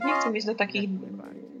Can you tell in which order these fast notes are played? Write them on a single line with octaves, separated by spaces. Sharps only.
F5 F4 C#4 D#5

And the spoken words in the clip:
Nechcem ísť do takých